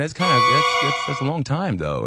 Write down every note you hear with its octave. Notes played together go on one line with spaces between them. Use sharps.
B4 F5 F#5 C#6 D6